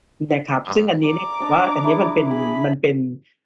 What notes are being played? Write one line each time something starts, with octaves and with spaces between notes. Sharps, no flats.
D5 A#5 D6
D4 D#5
E4 G#4 E5
G#4 B5